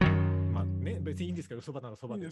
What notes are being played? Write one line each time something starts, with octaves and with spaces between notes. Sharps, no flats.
F#2 D#3 F#3